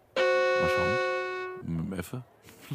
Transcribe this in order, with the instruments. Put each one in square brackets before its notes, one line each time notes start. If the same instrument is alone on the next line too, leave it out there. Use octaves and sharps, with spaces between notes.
[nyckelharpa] F#4 [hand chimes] C5